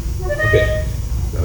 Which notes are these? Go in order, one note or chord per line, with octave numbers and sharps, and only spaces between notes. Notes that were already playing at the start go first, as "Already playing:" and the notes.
F#4
D5
D#5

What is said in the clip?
Okay. Now